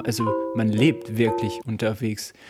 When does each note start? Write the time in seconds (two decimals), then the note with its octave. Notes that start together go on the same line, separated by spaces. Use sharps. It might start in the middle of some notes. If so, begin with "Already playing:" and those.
Already playing: E4
0.20 C6
0.26 E4 G4 C5 B5
0.77 F4 A#4 C#5
1.27 F4 A#4 C#5 A5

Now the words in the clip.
Also man lebt wirklich unterwegs,